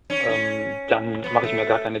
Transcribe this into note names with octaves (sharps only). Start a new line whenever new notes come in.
C#4
C#4
B3
A3